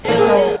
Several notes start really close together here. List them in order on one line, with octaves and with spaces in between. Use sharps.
A4 A#3 D4 A3 G#4